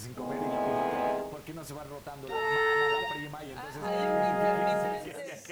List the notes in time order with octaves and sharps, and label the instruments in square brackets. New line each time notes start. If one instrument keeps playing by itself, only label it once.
[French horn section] E2 A2 C3 D#3 G#3 B3
[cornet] A4 [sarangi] A#5
[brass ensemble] F#3 G#3 G#4 A#4 D#5 F5